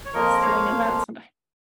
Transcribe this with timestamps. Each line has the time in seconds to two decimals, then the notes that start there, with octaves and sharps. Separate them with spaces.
0.05 C#5
0.13 F2 F3 A#3 A#4 D#5
0.42 C#5 F5
0.70 F2 F3 A#3